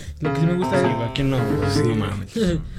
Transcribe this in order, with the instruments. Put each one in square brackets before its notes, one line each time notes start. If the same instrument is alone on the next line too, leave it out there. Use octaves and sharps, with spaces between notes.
[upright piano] C#3
C3
C#3
C3
C#3
D3
C#3
D3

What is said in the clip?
Lo que sí me gusta Pues es... sí, güey, ¿quién no, güey? Sí, no mames.